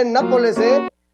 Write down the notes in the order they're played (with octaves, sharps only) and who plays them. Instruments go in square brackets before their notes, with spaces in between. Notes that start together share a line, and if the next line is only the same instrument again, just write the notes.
[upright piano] F#3 A#3 [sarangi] F4
[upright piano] A#3 C#4 [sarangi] F#4